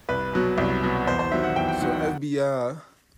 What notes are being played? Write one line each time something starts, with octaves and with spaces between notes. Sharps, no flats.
C2 B4
B2 F#3
C2
B2 F#3
E2 C5
C5
D#3 F#3 E5
F#5
E2 G5
G5
D#3 F#3 F#5
F#5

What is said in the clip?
So FBI